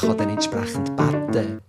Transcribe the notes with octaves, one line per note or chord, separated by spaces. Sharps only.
A3
D#4
D#4
A#3
C#3
D3
D4
A2